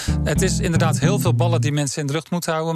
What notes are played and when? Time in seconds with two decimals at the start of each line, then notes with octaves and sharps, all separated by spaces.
0.08 D2 D3 F3
0.35 B1 E3 G#3
0.76 A#2 C#3 F#3 G3
1.02 C3 E3 B3 C#4
1.26 A#2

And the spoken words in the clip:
het is inderdaad heel veel ballen die mensen in de lucht moeten houden.